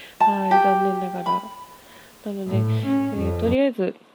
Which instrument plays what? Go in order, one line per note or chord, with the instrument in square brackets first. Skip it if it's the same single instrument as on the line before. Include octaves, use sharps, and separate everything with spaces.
[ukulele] A5
G4
B5
[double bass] A2
C#4
F2